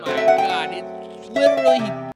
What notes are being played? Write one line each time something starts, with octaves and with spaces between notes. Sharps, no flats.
F#2 F#3 A3 C4 C5
E5
F#5
G5
F#5
E5
D5
E5
G5
E2 C3